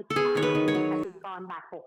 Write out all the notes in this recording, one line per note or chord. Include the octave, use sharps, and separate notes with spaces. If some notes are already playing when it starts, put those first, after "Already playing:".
A4
B3 G#4
D#3 C#5
B4
D#3
C#5
F#3